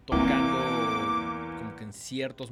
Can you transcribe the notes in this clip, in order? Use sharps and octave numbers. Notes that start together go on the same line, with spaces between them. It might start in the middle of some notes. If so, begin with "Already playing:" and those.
E2 D3 E3 A#3 C4 D6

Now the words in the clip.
tocando como que en ciertos